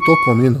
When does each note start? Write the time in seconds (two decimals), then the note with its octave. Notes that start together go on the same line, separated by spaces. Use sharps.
0.02 C#6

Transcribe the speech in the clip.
toliko omiljena